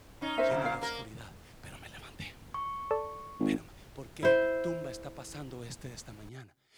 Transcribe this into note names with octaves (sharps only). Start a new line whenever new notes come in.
C#4 D#4
C5 E5
F#2 A#2 D3
F5
A#3 A#4
C#6
A4 D5 A5
G#1
E4 C5